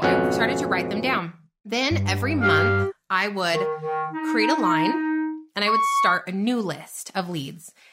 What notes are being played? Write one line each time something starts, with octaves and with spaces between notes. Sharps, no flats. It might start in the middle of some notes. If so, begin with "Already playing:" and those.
G#1 F2 B2 C#4 F#5
G2
G4 F5
D#3
D#3
D#4
C#6